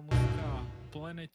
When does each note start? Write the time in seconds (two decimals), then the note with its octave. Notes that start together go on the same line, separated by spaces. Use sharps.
0.11 C2 G2 B2